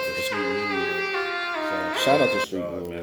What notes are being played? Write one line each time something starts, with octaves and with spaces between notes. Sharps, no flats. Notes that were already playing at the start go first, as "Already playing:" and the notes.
Already playing: C5
G#4
G4
F4
D#4
C5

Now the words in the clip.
with Street Media. Shout out to Shout out to Dog, Street Media.